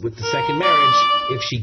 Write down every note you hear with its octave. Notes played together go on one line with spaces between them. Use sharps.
A#4
D5